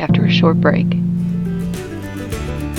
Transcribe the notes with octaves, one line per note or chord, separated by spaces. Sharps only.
A#2 D3 F3 A3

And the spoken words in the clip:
after a short break.